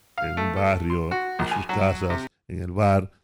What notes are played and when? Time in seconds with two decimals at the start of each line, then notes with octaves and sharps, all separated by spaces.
0.18 F5
0.37 A3
0.56 A4
0.90 C6
1.11 F#4
1.39 A#1
1.51 G#5
1.69 F#3
2.10 C3